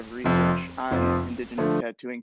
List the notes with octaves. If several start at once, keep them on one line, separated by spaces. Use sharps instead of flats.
F1 F2 F3
F1 F2 F3
D3 F3 A3